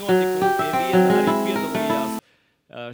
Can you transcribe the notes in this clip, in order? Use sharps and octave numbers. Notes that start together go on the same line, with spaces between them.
F#3
G4
E5
C4
F#3
G#3
E4
A#4
A3
E4